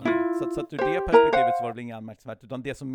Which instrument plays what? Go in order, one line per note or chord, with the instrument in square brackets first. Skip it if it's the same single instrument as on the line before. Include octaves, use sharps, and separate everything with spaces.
[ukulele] E4 F4
G4 C5
E4 A#4 A#5
C5 F5 F#5